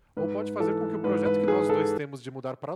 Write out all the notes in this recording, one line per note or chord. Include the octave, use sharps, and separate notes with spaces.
G#2 B4
E3 A4
G#2 B4
B4
G#2 G#4
A4